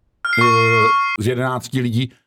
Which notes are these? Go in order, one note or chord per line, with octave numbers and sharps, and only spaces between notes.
F6
C7
C#6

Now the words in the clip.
uh, z jedenácti lidí